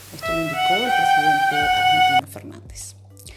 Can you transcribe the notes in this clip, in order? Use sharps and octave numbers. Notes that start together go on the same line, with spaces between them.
E5
F#5
G5
F#5